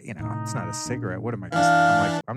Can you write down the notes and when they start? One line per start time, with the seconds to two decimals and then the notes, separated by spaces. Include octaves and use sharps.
0.19 A2 C3 D#4
0.86 A#1
1.52 F#2 E3 D4 F4 F5